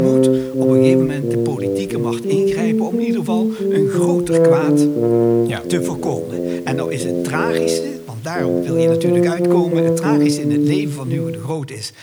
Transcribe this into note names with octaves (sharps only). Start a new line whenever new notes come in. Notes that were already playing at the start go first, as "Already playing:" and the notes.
Already playing: C3
C3
A#2
G2
A#2
G3
A3
A#3
A3
G3
F3
E3
D3
A#2
F2
E2
F2
E2
F2
E2
F2
E3
F3
F3
E3
D3
D3
E3